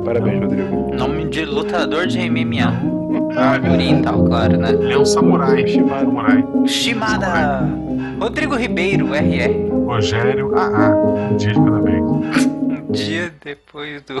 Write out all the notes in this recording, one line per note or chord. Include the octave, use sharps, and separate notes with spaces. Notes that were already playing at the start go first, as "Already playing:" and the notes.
Already playing: G2 F4
G3
C#3
C#2
C#2
C#2
G#3
D#4
A#2
A#2
F3
D#4
D#4
C3
F2
D#3
F2
F2
G#3
G#3
F3
G#3
C#4
C#4
C#4
C#4
C3
C2
C2
D#3
C3
C#2
C#2
G3
D#3
F2
G#3
C4
G#3
G#3
G#3
D#4
G#2
G#2
D#3
A#3
D#3
C#4
C#4
G#2